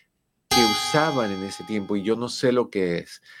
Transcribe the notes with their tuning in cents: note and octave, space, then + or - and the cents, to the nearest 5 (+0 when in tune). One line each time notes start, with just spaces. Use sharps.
G#4 +0 G5 +0